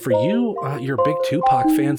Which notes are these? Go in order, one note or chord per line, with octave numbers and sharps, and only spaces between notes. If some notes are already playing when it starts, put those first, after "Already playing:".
Already playing: F4
C5 D#5 A#5
G4
A#4 F5 C6
F4
C5 F5 C6
C5
G5 C6
D#4